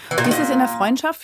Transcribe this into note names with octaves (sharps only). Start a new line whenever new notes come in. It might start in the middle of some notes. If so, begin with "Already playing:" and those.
E3
A#2
D#3
A#2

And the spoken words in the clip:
Wie ist es in der Freundschaft?